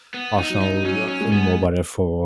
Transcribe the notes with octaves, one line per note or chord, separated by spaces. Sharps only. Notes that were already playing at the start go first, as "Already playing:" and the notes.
B3
D#4
F#3
D#4
F#3 C#4
C#4
G#3
B3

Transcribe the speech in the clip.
Arsenal må bare få,